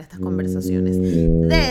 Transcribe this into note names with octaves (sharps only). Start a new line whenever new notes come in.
F#2
F#2
E2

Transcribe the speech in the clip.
estas conversaciones. De